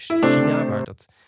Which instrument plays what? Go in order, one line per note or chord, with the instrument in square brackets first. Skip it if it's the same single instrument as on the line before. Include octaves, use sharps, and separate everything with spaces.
[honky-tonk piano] E4
[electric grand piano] C3 A3 C4 A4 C5 [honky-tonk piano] D4